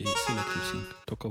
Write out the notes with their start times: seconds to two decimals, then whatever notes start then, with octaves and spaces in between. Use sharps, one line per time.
0.06 C#5
0.15 A#4
0.26 G#4
0.37 F#3
0.47 F#3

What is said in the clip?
э, Selective Sync? Только